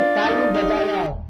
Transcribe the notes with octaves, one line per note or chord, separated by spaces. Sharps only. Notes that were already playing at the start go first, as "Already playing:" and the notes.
Already playing: D4 F4 D5
D#4
D4 F4
D#4 G4
D#4 G4 G5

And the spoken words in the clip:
ताली बजाया